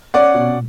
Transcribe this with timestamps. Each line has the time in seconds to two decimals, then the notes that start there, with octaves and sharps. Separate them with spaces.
0.14 C#4 D5 F#5
0.34 B2